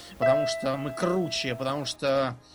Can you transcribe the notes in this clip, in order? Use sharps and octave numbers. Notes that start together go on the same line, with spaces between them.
E5 G6